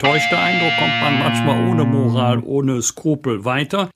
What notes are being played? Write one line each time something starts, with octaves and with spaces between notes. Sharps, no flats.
A#2 F5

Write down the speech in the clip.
Täuscht der Eindruck, kommt man manchmal ohne Moral, ohne Skrupel weiter.